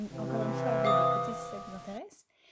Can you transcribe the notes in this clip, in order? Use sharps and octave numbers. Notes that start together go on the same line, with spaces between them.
C3 E3
F5 D6 D#6